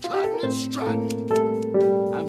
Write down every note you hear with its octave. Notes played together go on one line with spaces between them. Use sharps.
F4
G4
A4
A#4
A2 C4 C5
A4
A2 A#3 A#4
G3 A3 A4
G3